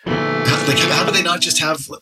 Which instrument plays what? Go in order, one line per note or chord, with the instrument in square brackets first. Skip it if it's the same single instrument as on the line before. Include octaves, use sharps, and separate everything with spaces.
[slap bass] A#2 D3 F3 [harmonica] E3 A3 [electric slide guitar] B3 D#4 E4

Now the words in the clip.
how, like, how do they not just have?